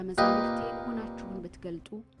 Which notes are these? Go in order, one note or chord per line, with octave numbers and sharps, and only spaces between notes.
A#2 A#3 G4 B4 D#5